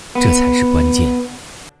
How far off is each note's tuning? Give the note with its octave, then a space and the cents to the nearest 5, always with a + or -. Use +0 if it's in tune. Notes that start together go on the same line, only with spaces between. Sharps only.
B3 +0